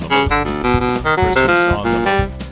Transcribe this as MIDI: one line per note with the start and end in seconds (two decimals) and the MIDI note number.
0.11 0.23 49
0.31 0.41 50
0.44 0.59 38
0.64 0.79 47
0.80 0.96 47
1.05 1.16 51
1.17 1.33 54
1.36 1.47 48
1.48 1.72 53
1.84 2.02 46
2.05 2.23 55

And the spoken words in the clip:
the moon, Christmas on the moon.